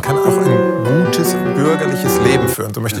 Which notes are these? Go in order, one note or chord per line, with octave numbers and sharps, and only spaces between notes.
G4 B5
F#3 B5
E3 C5
E3
B2 B4
B2 G4
F#3 F#4
F#3 G4
D4 F#4
F#3
E2 G4
C3 F#4